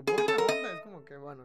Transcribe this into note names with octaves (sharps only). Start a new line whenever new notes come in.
G#4
G#4
A4
A#4
D#5